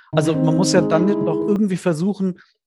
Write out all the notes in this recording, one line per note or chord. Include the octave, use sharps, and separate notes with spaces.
D#3
C4
D#4
G#3
E4
G#3